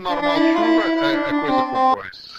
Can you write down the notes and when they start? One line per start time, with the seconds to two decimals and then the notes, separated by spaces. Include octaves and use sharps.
0.09 D4
0.22 D4
0.36 E4
0.55 F4
0.62 E4
0.79 E4
0.96 E4
1.13 D4
1.31 D4
1.48 C4
1.75 C4